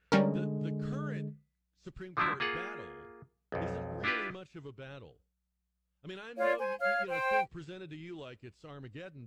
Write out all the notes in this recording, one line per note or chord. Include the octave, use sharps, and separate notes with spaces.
D3 G3 G#3 C#4 A#4
D3 F3 F#3 A3 D4 E4
A#3 F4 G#4 F#5
B1 F2
D4 E4 F4 G4 B4
F4 C#5 D5 F5
C5 G#5
C#5 F5 F6
C5 G5